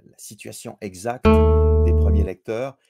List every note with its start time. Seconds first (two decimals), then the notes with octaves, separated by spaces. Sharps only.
1.25 D#2 A3